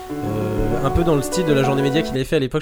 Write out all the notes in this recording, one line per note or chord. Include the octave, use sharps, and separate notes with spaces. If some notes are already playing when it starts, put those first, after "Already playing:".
Already playing: F#4
D3
F#3
F#3
D3
F#3
F#4
F#4
D4
B4
A3
F#4
B4
A3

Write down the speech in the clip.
Euh, un peu dans le style de la journée média qu'il avait fait à l'époque,